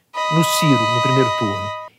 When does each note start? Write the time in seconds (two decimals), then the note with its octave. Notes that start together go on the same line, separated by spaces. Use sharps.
0.15 D#5 B5